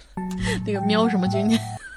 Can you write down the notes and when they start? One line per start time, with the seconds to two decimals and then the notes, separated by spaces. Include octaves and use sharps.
0.17 F#3 A5
0.39 A2
0.47 A5
0.62 A2
0.76 G5
0.83 F#3
1.04 F#3 F#5
1.26 A2
1.34 E5
1.49 A2